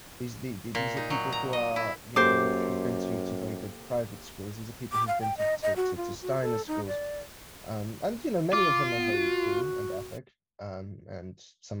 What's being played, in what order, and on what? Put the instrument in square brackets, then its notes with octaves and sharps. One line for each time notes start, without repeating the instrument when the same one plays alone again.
[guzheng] A#2
D#4
F#3
A#5
D#5
E4
[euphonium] F#2 [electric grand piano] A#3 G4 A4 [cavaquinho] C5 D6
[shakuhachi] D6
F5
G5
D#5
D#5
F#4
F4
F#4
A4
D#4
D5
[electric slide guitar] F4 [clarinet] D6
[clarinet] B3
F#4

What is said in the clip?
These, these, these are people who are, you know, who've, who've been to, to very good private schools. These are people who've been to, to, to, to Steiner schools. Um, and, you know, many of them are very cool and epic, um, and some